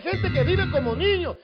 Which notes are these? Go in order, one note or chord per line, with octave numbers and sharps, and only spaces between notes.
G#2
E2
C#3
F#2
E2